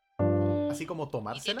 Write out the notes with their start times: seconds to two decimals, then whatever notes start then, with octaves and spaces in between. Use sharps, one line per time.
0.19 G2 F3 D4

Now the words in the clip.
Mm, Así como Y tomársela.